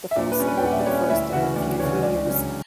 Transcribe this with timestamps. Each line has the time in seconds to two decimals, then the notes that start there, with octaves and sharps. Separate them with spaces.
0.11 E5
0.16 A#2 D4 D5
0.32 B4
0.40 G3 C#4
0.48 B4
0.58 G5
0.63 A#2 F#5
0.72 E5
0.79 D5
0.86 G3 C#4 C#5
1.09 D2 E4 E5
1.32 C#3 E3 F#4 F#5
1.56 D2 D4 D5
1.79 C#3 E3 C#5
2.02 C#2 D4 D5
2.25 C#3 F#3 C#4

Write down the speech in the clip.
the first with the first uh, few few years